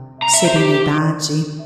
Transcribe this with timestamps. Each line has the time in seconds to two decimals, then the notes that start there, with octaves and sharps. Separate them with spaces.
0.22 A#5
0.34 E5
0.45 C5
0.56 G4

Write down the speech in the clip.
serenidade